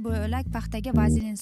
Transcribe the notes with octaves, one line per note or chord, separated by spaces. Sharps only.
E2
A1
D#2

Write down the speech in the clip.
bo'lak paxtaga vazelin